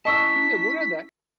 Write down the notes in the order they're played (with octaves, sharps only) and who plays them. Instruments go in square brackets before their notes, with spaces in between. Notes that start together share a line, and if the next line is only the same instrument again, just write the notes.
[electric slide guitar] C#4 E4 A5 [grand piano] D#5 C#6 E6 [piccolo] B6